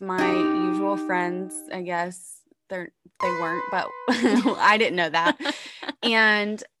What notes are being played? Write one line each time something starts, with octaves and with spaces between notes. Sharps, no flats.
D#4 G4
B4 B5 C6